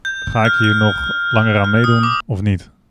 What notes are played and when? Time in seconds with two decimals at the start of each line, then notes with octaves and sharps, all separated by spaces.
0.05 G6
0.45 F6
0.64 F6
1.64 F6
1.84 D#6
2.03 D6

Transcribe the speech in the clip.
ga ik hier nog langer aan meedoen of niet?